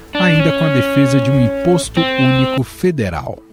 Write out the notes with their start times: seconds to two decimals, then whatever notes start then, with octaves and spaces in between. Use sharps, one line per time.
0.15 D4
0.40 C#4
1.97 C4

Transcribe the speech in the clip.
ainda com a defesa de um imposto único federal.